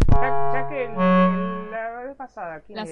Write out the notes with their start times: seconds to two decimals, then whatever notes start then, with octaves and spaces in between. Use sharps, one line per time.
0.09 C#3
0.95 F#3